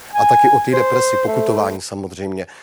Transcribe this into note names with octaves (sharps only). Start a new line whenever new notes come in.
G#5
C5
A3